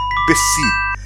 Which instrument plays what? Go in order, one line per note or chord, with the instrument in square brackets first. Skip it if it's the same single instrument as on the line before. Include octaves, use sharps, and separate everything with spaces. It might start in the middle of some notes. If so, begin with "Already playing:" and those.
Already playing: [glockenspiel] B5
B6
D6
B6
B5
G6 E7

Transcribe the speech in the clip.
בסין.